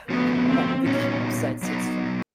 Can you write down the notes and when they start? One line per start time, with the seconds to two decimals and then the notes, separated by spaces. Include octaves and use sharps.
0.10 D3 F3 A3 B3 C#4 F#4
0.48 C4
0.86 A#2 G3 B3 C#4 D#4 F#4
1.63 F#3 B3 D#4